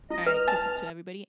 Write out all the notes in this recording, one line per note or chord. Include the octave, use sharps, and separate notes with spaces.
E4 D#5
B4 F6
A5